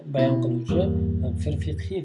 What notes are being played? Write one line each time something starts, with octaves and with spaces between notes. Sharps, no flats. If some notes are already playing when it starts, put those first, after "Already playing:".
B2 E4
E2 G2 G3 A#3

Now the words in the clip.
bayon qiluvchi fiqhiy